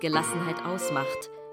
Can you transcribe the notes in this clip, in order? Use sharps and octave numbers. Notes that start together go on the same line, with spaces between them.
A#2 A#4 C#6
C5